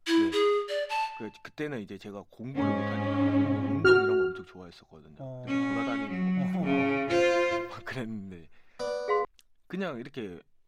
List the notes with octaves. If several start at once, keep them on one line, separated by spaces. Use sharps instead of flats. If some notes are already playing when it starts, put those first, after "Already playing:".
E4
G#4
D5
A5
G#2 C#4
F#4 F6
C#4
F#3
C#3
F4 C5
B3 D5
G#4 F5 C6